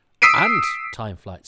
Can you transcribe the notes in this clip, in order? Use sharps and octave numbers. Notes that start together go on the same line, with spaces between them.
D#6 E6 B6 C7 D7 D#7